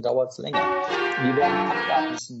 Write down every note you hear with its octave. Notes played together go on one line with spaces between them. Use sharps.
C#4 F#4
A#3 F4 G4
F#2 A3 F4
A#3 B3
D#4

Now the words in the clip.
dauert es länger. Wir werden abwarten müssen,